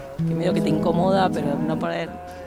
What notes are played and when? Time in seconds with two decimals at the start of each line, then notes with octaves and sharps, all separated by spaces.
0.19 E3
0.51 G#3
0.82 A#3
1.04 B3
1.25 D#4
1.46 B3
1.62 A#3